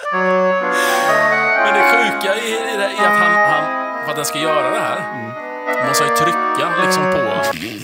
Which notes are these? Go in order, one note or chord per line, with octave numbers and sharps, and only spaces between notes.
D5
F#3 C#5
B3 D4 F4
A3 D#5
F#5
C#4 F4 G5
F#5
G#3
C4 E4
G#3 D#5
C4 E4
A#3
D#4 F#4
G#3
B3 D4
E5
D#5
A#3 D5
D#4 F#4
C5
F#3 C#5
A3 C#4